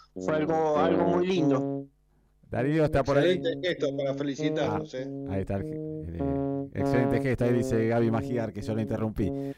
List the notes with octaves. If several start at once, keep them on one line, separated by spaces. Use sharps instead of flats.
F#2
F#2
C#3
D#3
C#3
C#3
D#3
C#3
D#3
C#3
C#3
C3
C#3
C#3
C#3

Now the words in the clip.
fue algo, algo muy lindo. Darío está por ahí. Excelente gesto para felicitarlos. eh. Ahí está. el- el- excelente gesto. Ahí dice Gaby Magiar que yo lo interrumpí.